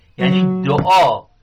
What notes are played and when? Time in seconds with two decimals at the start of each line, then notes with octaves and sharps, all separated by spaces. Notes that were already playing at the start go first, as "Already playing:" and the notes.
0.20 F#3